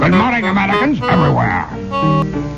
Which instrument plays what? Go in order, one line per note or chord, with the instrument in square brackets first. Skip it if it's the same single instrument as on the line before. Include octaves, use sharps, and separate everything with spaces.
[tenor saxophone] F#3
F#3
G#3
B3
C#4